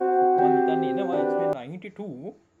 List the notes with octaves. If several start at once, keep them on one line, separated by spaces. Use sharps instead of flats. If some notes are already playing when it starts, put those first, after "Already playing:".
Already playing: C4 F#4 C5
C4 G4 C5 E5
D4 G4 B4